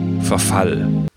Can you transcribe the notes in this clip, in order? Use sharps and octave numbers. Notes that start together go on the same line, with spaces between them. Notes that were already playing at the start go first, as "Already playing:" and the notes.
Already playing: G#2 F3 G#3 C4 F4
D#2 D#3 G#3 C4